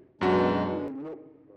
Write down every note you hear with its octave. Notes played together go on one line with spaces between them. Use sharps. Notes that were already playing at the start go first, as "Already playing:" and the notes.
F#2 B2 G#3 D4 F#4